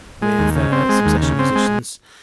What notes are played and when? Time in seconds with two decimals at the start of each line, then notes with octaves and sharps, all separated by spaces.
0.22 G#3
0.39 D#2
0.56 C#3
0.72 C4
0.89 G#3
1.05 D#2
1.22 C#3
1.39 C4
1.55 G#3